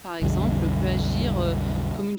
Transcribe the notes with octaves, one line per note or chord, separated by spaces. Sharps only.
B1 F2 D3 G3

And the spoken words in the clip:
par exemple, peut agir euh, comme une